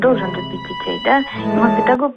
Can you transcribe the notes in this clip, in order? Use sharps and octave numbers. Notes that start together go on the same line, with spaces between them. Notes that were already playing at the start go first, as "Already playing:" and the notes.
Already playing: C3 E3 G#3
B5
B5
A2 E3 G#3 A5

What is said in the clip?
должен любить детей, да, но педагог